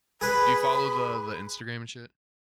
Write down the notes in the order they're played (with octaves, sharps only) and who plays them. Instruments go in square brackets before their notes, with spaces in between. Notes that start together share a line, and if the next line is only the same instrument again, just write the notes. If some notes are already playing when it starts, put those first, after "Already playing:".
[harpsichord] G#4 B4 [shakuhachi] B5